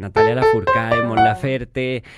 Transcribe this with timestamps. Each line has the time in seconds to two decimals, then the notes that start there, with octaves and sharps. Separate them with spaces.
0.16 A4
0.42 A4
0.67 C5
0.92 D5
1.17 F#5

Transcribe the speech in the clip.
Natalia Lafourcade, Mon Laferte,